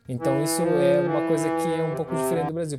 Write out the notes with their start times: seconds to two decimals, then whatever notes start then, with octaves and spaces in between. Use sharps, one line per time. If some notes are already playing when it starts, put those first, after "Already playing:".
0.19 E3
0.62 F3
1.04 E3
1.90 C3
2.05 C3
2.32 D3